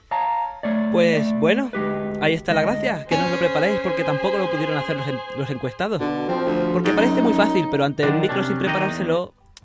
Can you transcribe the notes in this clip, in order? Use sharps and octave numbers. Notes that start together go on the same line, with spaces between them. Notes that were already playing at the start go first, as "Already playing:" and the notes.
C#5 F5 A5 A#5
A3 C#5 D5
A3 D5
D2 G#3 G4 B4
D2 G#3 D#5
C#4 G#4 C5
B2 D3
F3 C4
D2
G#2
F#2 D#4
D3 D#3 F#3 D4
C3 C#4 D4
D#2 D#3 D#4 G4 A4 D#5
E2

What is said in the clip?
Pues bueno, ahí está la gracia, que no os lo preparéis porque tampoco lo pudieron hacer los, en- los encuestados. Porque parece muy fácil, pero ante el micro sin preparárselo